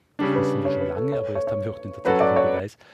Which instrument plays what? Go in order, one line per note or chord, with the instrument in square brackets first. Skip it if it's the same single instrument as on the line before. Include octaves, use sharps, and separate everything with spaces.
[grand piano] C#3 G3 D4
[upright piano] B4
C#5
B4
A4
C#5
C#5
C#5
[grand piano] F#3 C#4 F#4 A4 [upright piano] B4
[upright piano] D5
C#5